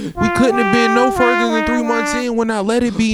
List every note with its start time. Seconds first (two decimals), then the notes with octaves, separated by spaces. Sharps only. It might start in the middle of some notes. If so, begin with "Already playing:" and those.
0.17 F4
0.50 G4
1.16 F4
1.50 D#4
1.83 D4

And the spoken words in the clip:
We couldn't have been no further than three months in when I let it be